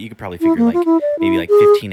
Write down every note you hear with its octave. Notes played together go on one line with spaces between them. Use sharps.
E4
A#3
F4
E4
D5
E4
G#4